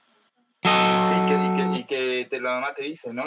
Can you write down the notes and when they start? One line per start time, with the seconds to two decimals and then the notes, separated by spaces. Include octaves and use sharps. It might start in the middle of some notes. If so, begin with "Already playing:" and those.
0.65 F#3 A4 D#5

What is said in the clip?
Sí, que, y que, y que la mamá te dice, ¿no?